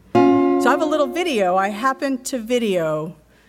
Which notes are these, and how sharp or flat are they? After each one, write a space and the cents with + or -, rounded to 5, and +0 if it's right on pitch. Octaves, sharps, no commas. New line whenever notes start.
C#4 +0 F4 +25